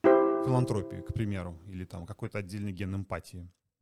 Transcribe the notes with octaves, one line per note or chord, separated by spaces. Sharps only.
E4 G4 C5